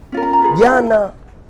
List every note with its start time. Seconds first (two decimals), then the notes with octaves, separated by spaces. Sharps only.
0.12 C#4 F4 A#4
0.23 A#5
0.33 A#5
0.42 F4 G#4 B4
0.72 E4